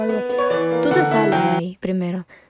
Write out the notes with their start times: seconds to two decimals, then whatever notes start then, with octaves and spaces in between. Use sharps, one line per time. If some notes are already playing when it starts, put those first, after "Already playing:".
Already playing: B4
0.09 B3
0.29 B3
0.38 C#5
0.50 E3 D5
0.71 A#3
0.91 D3 F#5
1.11 E4 E5
1.32 F#3 G5